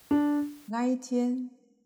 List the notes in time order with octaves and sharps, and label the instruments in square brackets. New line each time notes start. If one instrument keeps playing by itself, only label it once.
[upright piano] D4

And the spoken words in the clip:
那一天，